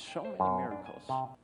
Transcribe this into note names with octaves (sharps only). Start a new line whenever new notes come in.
G5
C5
F#2
D4
G#5
C3